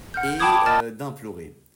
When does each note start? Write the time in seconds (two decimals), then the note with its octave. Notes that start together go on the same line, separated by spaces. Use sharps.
0.14 F#5 F6 G6
0.40 G5 A5 B5 D6 D#6 G#6
0.66 D#5 A5 F6 A6